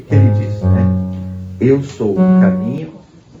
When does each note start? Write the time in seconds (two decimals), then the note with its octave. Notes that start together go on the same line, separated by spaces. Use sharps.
0.10 G#2
0.62 F#2
2.17 F#3